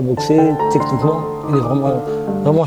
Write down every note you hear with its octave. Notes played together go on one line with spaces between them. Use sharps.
D3 A5
D3 G5
A3 A#5
D3 C6
A3 D#6
D3
D#4 D6
D#6
D3 D6
D3 F5
A3
G2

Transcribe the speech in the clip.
boxer techniquement il est vraiment vraiment